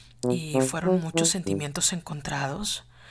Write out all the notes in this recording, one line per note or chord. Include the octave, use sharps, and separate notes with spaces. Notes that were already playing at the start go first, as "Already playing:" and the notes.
B2
C3
F#3
E3
G2